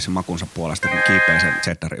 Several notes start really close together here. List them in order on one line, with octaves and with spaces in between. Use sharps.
C5 G5 D#5 G#5